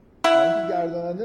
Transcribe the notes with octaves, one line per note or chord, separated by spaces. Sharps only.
E4 E5 F#5